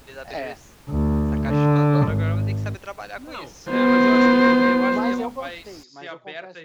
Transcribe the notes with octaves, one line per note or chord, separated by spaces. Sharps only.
D2
D3
G#1
B3 C5